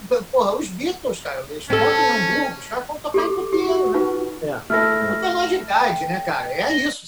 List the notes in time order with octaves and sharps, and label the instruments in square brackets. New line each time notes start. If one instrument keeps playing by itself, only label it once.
[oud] C4 A4 [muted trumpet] C#4
[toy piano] G4 A4 D6
[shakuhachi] F#4 [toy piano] G4
[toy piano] D#4 F4 B4
[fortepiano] A3 E4 A4 [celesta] F6 A#6
[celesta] G5
A#6 G7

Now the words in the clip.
Porra, os Beatles, cara, eles contam em Hamburgo, os caras foram tocar em puteiro, né? É. é. Tudo menor de idade, né, cara? É isso.